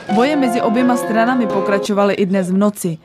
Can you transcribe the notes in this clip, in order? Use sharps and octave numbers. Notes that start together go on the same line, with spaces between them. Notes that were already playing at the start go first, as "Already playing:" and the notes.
F3 F#5
F4
F5
C4
F3 C#5
F4
C4
G#3